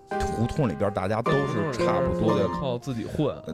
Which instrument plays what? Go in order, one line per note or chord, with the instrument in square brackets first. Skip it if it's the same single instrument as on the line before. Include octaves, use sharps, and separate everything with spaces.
[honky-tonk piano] G#3 G4 [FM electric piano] G5
[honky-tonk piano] F#3 G#3 C6 [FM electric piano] D6 A6
[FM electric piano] F3 C5
[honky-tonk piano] D5 A#5 C6